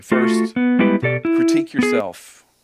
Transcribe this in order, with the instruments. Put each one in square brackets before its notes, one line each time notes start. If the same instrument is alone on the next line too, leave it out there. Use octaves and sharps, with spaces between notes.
[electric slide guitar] A3 F4 F#4 A4
B3
G3 G#3 B3 E4 G4 B4
B2 G4 A4 D5
E4
B3 G#4